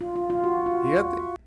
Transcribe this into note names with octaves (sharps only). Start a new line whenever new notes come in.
F4
F4
F4
F#4
F4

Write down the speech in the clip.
Fíjate.